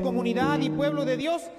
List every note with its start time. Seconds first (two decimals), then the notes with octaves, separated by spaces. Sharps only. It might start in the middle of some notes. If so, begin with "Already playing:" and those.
Already playing: F#3
0.09 A#3
0.41 D#3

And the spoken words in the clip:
comunidad y pueblo de Dios,